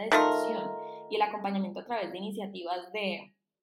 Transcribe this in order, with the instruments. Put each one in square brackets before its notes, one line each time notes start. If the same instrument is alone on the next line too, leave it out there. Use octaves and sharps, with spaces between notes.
[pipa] D#3 A3 F4 A#4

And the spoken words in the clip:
deserción y el acompañamiento a través de iniciativas de,